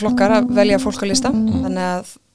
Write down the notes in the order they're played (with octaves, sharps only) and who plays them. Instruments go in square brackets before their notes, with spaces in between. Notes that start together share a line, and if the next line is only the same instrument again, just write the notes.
[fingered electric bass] B3
B3
B3
C4
C4
B3
A3
C4